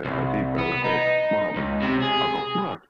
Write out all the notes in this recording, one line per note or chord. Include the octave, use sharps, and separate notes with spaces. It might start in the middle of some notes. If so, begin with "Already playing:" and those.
C2
B3
D#4
C#2
C3
G#4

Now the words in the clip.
ja siit tuleb meetrist maha võtta. aga kurat